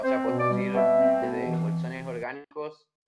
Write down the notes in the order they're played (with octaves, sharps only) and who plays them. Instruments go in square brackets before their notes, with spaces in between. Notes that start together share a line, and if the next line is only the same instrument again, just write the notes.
[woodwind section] C4 C5
B2
D5
G3
B2 E5
C4
B2
E3